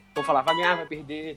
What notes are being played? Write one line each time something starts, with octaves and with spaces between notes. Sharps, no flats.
C#4 C#6
B5
G#4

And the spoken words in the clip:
Vamos falar, vai ganhar, vai perder.